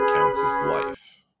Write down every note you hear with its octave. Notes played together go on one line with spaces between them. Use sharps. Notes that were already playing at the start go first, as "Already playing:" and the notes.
Already playing: C#4 G#4 B4 B5
C#4 G#4 B4